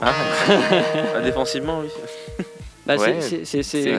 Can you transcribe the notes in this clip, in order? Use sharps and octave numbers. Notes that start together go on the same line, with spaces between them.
A#4 D#5